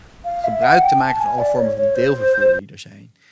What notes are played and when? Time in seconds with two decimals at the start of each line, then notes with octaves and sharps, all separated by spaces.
0.25 F5
0.44 E5
0.62 F#5
0.81 G5
1.01 A5
1.20 G#5
1.38 D5
1.57 C#5
1.77 C#5
1.95 C5